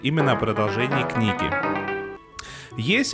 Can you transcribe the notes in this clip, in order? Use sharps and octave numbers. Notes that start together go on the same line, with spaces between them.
E2 C#3 E3 G3
G#3
G#3
G3
G#3
E2 C#3 E3 B3
B3
B3
D#4
C#4
G2 D#3 D#4
G4
G4